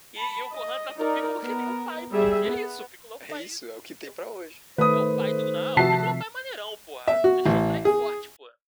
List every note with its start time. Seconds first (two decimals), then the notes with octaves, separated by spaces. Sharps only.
0.17 A5 B5
0.53 D#5
0.97 D#4 A#4 D5
1.39 B3 A#4
2.12 G3 G#4 E5
2.48 B3
4.78 D#3 A3 B4 C5 D#6
5.77 C3 F3 F#4 E5 A5 C7
7.08 E5
7.24 F#4
7.46 A1
7.85 G#4